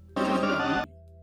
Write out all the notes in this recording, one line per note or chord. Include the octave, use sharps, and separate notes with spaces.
G3 C4 C#4 D#4
C#4 D4 D6 F6
D#5 F#5 A5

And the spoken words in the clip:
esa sí la vi,